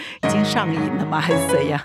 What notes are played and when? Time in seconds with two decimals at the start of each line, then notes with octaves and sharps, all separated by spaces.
0.23 G#2 D#3 F#3 D#5
0.77 G#2 D#3 F#3
1.31 F#2 C#3 E3 C#5
1.49 B4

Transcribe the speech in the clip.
已经上瘾了吗？还是怎样？